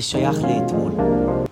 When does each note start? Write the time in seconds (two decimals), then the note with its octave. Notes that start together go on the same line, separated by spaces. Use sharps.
0.12 F2 C3 D#3 G#3
0.41 B2 G#3 C#4 F4
0.70 D#2 D3 F3 G#3
0.98 C2 C3 F3 A#3 D4
1.27 C3 F3 G#3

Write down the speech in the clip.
שייך לאתמול.